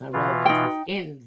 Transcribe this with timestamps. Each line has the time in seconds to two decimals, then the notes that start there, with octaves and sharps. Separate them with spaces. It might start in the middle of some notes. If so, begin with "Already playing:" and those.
0.13 B2 E3 F4
0.46 D#4 G5